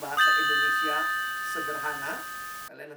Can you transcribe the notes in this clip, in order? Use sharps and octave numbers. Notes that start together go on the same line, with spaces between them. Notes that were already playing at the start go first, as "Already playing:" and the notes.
D#6 G6 A6 F#7